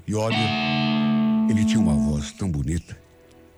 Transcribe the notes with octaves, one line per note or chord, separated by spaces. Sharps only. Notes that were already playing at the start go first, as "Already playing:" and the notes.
A3 F#5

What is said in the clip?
E olha, ele tinha uma voz tão bonita.